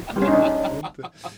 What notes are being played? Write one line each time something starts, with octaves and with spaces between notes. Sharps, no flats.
G3
C#4
D#4
D4